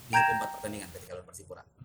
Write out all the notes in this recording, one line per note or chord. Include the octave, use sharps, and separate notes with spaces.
G5 A#5 G6 G#6 A#6 E7